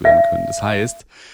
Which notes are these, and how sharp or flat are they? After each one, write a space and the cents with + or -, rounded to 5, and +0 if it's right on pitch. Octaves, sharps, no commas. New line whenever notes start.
E5 +40